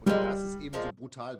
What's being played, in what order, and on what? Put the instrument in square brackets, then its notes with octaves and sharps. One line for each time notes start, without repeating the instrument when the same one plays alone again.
[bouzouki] A#2 F3 G#3 [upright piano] G3
[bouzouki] A#2 F3 G#3